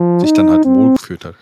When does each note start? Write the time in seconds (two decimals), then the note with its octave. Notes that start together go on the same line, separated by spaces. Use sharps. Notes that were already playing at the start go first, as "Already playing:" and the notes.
Already playing: F3
0.24 D#4
0.65 C4